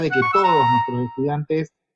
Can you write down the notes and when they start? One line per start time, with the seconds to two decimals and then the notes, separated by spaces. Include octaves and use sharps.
0.11 F#5
0.22 C#6
0.33 E6
0.44 A#5